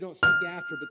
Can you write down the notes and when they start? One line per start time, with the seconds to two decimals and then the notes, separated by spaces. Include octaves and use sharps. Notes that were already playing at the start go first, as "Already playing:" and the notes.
0.23 F6